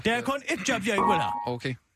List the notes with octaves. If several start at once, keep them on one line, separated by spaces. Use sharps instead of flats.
G#5 A#5 C#6